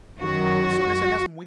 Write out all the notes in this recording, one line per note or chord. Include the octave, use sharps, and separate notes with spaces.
F#2 D#3 F#3 F#4